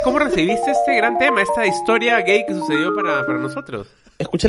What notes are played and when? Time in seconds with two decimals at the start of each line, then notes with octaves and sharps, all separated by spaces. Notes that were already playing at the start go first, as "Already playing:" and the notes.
Already playing: D5 D#5
0.09 F4
0.29 F4
0.49 A#4 F5
0.63 G5
0.69 D5
0.75 F5
0.88 F4 F5
1.02 G#5
1.09 F4
1.15 F5
1.28 A#4 C6
1.49 D5 A#5
1.68 F4 G#5
1.88 F4
2.08 A#4 F5
2.29 D5
2.48 D#4
2.61 A#5
2.68 D#4
2.75 F6
2.88 G#4 D#6
3.01 D6
3.08 D5
3.15 F6
3.28 D#4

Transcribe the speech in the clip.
cómo recibiste este gran tema, esta historia gay que sucedió para, para nosotros? Escuché